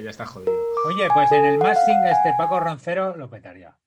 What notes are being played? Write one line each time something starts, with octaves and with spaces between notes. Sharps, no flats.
A#4
D6
G#5
A4
F#5
F5
F#5
G#5